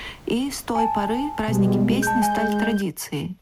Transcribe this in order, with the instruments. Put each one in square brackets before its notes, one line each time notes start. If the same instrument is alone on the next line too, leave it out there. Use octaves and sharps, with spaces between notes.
[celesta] G#5 A5
[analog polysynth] B2 G3 [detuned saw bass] G#3
[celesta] A5 G6
[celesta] G#5 [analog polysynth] G6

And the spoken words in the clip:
И с той поры праздники песни стали традицией.